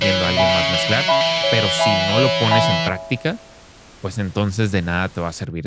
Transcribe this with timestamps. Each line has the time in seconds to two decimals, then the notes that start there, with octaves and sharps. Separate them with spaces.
0.02 E3 C#5
0.26 B2
0.37 E5 G#5 B5
0.49 C#3
0.72 E3 C#5
0.88 E3
0.97 F#3
1.08 C#3 E5 G#5 B5
1.21 E3
1.43 C#5
1.79 E5 G#5 B5
2.15 C#5
2.51 E5 G#5 B5